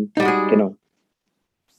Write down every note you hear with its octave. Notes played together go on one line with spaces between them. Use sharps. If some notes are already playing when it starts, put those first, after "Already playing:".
G3 G#3 D#4 F#4 G#4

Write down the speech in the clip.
genau.